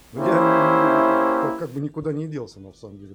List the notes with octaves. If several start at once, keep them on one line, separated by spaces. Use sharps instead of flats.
A#3 C#4 E4 G4 C5